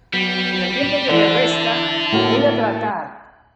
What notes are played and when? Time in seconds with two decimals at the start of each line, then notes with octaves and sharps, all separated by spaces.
0.13 F#3 G3 B3
1.09 D3 E3 A4 C5 D5 F#5
1.40 E4 A5
2.12 A2 A#3 F#4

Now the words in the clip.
en el tiempo que me resta, voy a tratar